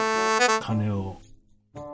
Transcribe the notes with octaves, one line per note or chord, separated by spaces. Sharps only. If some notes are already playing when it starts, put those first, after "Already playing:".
Already playing: A3
B3
A3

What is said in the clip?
金を、